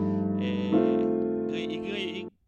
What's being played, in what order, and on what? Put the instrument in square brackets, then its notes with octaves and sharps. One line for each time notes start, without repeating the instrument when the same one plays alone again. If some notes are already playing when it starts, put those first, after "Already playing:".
Already playing: [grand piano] G2 F3 A3 D#4
D#3 A3 C4 F4